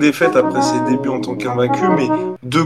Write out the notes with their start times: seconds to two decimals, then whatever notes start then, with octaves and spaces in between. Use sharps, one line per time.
0.22 G#2 F#4
0.42 F#2 D#4
0.55 C#4
0.64 B2 D#4
0.85 C#3
1.05 B2
1.16 G#2
1.26 F#2
1.36 G#2
1.47 B2 B3
1.58 B2
1.68 G#2 C#4
1.80 F#4
1.89 C#3 D#4
2.02 D#3
2.09 D#4
2.16 F#3